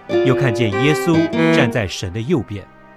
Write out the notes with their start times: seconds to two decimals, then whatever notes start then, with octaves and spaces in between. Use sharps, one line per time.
0.09 F4 G#4 D5
0.72 C4 G4
1.13 D#4 E4 G#4
1.33 E3 A#3